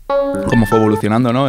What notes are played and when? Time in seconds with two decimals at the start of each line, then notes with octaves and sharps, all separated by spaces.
0.10 C#4
0.34 G2
0.52 A5
0.72 A4